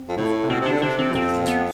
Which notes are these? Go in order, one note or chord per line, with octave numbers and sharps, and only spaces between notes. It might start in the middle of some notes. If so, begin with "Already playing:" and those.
Already playing: C4
F2
A2
B2 C4
C3
D4
D3
C3 D4
C4
F2 C4
B3